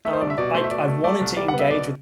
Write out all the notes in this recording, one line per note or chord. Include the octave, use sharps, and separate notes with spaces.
A3 E5
C5
C2 D5
E5
B2 D5
A3 C5
E5
B2 D5
A3
A3 D5
C2
G3 D5
F#5
B3
E5
B1 D5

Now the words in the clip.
Um, I, I wanted to engage with